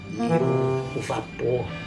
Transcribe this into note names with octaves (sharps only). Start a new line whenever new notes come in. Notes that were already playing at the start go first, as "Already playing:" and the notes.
A#3
E3
C3